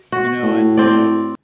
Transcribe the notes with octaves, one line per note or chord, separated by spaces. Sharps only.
F#4
A2
C4 D5